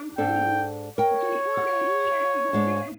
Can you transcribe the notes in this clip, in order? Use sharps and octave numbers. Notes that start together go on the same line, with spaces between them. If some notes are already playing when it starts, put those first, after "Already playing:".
G#2 D4 A4 G5
A#4 C#5 G5
F#5
G#2 G#3 D4